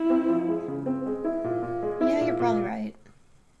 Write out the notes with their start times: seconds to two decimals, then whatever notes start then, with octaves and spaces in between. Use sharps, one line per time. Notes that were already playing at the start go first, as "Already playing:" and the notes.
Already playing: E4
0.10 C4
0.29 F3
0.49 G#3
0.68 C#3
0.86 C4
1.06 G#3
1.24 E4
1.44 A#2
1.63 A#2
1.83 G#3
2.01 E4
2.21 A#2
2.40 A#2